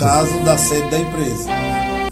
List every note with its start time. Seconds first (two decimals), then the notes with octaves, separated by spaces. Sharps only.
0.12 F2 C3 D#3 A#3 F4
1.46 C2 C3 G3 A#3 G4